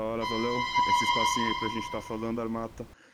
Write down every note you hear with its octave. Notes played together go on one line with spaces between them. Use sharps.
B5 C6